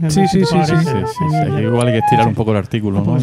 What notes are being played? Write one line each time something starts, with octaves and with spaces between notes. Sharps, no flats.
G5
A#4
G5
F4
A4
A4
B5
F5
G4
B4
D#5
G#5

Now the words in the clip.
el Sí, sí, sí, sí. Aquí igual hay que estirar un poco el artículo, un poco ¿no?